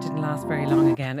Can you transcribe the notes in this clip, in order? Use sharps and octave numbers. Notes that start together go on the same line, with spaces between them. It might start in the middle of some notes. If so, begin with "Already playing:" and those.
Already playing: C3 G3 C4 F4
F2 C3 F3 A#3 F4
E4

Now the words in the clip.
didn't last very long again.